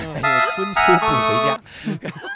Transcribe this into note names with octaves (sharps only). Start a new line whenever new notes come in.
E5 F5 A5 D#6
D#6
E5 F#5 G#5 A#5 D#6 F6
A3 A4 C#6 D#6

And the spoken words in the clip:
因为春秋不回家。